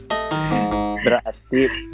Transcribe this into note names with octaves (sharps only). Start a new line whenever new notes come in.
A3 D#5
D#3
G#2
G#2